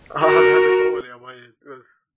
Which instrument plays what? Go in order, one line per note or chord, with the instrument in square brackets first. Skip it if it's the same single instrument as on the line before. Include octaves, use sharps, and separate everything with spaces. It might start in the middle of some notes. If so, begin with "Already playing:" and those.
[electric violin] F#4 A#4